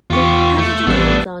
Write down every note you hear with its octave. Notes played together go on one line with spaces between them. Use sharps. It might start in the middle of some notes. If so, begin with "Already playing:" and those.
E2 F4 G4 C#6
A3
A1 G3 B3 D4 E6